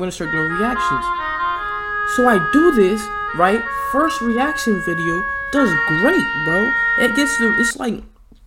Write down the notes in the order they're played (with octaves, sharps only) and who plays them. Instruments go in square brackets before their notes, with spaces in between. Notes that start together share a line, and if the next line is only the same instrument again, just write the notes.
[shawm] A#4
G#4
F4
F4
F4
D#4
F4
G#4
A#4
C#5
A#4
A#4